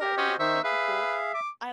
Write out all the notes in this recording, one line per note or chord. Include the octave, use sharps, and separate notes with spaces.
G4 A#4
C#4 F#4 C5 D#5
D#3 D#4 C5 E5 C#6
G#4 B4 E5 F5
D6